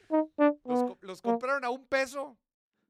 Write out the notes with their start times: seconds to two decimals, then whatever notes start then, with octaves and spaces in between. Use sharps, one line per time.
0.12 D#4
0.39 D4
0.68 B3
1.25 A#3